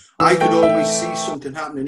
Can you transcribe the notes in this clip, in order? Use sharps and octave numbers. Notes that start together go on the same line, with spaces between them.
E3 E6
A3 G5
E5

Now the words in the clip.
I could always see something happening.